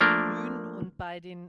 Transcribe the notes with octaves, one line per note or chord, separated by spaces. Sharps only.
F3 A3 A#3 D4 A#4